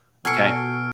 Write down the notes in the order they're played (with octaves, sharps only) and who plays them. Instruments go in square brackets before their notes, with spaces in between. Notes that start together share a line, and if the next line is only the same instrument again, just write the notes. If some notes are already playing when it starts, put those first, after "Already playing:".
[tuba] B2 [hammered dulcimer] F#4 A4 [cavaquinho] G#5 C#6 [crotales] F6 C7 D7